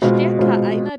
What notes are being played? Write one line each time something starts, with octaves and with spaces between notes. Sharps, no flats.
B2 G#3 C4 F4
B2 G#3 C4 F4